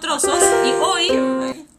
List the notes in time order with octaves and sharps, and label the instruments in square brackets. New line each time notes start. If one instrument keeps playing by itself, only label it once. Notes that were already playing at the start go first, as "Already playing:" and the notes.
[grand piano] G4
F4
G4
A#4
C4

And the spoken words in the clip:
trozos y hoy.